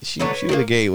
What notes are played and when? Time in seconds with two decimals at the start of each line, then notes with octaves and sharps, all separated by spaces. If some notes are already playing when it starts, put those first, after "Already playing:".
0.19 D3 F#3 A3 B4 C#5
0.49 D#3 F#3 A#3